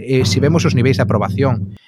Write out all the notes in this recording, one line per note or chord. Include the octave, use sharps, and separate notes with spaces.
G2 A#2 F3 F#3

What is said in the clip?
Eh, e se vemos os niveis de aprobación